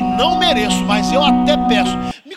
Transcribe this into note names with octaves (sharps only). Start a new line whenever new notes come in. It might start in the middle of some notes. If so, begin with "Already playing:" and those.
Already playing: F#3 B3 D#4
B2
D#4
B3
F#3
B3
D#4
B3
D#4
B3
B2